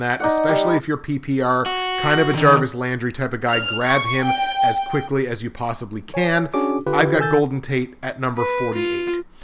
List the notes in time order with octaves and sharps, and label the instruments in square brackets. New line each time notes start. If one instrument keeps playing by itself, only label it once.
[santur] D#4 D5 F#5
G3 B4
[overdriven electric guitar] F#4
D3 D#3
[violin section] F6
C#6
G5
G5
[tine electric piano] C#5 G#5
C#4 D4 F#4 G#4 D6
D3 F4 G4 B4
D#3 A4 G#5 E6 G6 A6
[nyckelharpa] B4
F4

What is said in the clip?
that, especially if you're PPR, kind of a Jarvis Landry type of guy. Grab him as quickly as you possibly can. I've got Golden Tate at number 48.